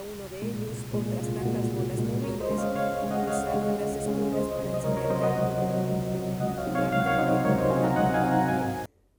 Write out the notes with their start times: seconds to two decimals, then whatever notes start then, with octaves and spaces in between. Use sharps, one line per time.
0.15 C2
0.42 A#2 G#3
0.67 C2
0.93 A#2 G#3
1.19 C2 F4
1.37 F#4
1.45 A#2 G#3
1.72 C2
1.97 A#2 G#3
2.23 C#2 A#4 C#5
2.40 C5 D#5
2.49 C#3 G#3 C#4
2.58 C#5 F5
2.75 C#2 C#5 F5
3.02 C#3 G#3 C#4
3.11 D#5 F#5
3.27 C#2 C#5 F5
3.54 C#3 G#3 C#4
3.81 C#2
4.06 C#3 G#3 C#4
4.32 C#2 C5 D#5
4.58 C3 F#3
4.74 D#5
4.84 C#2 A#4 C#5
4.97 A#4 C#5
5.10 C3 F#3 C5 D#5
5.23 D#5 F#5
5.36 C#2
5.62 C3 F#3
5.88 C#2
6.15 C3 F#3
6.40 C#2 D#5 F#5
6.58 C#5 F5
6.66 C3 F#3 C4 D#4
6.75 C#5 F5
6.92 C#2 F5
7.00 F#5
7.06 C#5 F5
7.18 C3 F#3 C4 D#4 C5 D#5
7.45 C#2 A#4 C#5
7.58 C5 D#5
7.70 C3 F#3 C4 D#4 F5 G#5
7.84 F#5 A#5
7.96 C#2 D#5 F#5
8.14 F5 G#5
8.22 C3 F#3 C4 D#4
8.31 F#5 A#5
8.48 G#2 F5 G#5